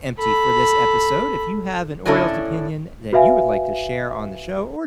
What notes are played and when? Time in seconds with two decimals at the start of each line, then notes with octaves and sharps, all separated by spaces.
0.18 A4 B5
2.05 A2 C#3 C#4 D4 E4 A4
3.13 F#4 B4 E5 F5 G#5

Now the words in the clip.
empty for this episode. If you have an Orioles opinion that you would like to share on the show, or